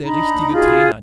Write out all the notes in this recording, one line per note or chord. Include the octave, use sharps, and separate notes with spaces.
D4 D#4 A#5 B5
F4 F#4 G#4